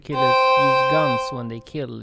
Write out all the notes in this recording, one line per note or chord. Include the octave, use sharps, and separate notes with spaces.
C5 G5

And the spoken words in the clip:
killers use guns when they kill.